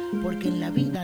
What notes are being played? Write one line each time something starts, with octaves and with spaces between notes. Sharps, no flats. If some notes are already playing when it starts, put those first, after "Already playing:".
Already playing: F4
G#3
D4
C#3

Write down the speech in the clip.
porque en la vida